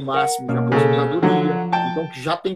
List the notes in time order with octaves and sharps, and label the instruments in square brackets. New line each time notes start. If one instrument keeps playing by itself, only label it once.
[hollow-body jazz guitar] A#4 F#5
B2 A#3 C#4
[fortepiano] C#3 A4
[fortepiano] D3 F#3 [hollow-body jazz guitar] F3
[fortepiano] G5 A5